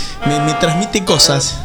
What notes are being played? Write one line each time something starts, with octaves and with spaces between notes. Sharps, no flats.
A2 C#3 E3 A#3
D2 G#2 C#3 E3 C4 D5
E3